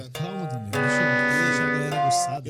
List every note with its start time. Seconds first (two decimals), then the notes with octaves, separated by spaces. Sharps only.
0.15 D#3
0.73 C#3 G3 B3
1.92 F3 D5 F5